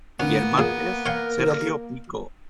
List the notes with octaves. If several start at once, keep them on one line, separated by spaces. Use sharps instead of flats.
A#3 B3 C#4
A#2 G#4
A#4 C#5 F5 G5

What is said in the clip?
Y, el martes, Sergio Pico.